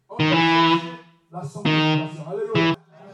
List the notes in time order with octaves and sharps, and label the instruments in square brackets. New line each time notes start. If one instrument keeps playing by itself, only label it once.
[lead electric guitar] D#3
E3
D#3
E3